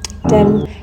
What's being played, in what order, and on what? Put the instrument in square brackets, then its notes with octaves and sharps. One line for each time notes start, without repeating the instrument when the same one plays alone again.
[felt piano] F1 E2 B2 [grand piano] D3